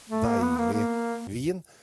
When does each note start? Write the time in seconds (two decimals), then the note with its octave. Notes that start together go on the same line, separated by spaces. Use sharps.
0.09 A3
0.26 A#3
0.42 B3
0.58 A#3
0.73 A#3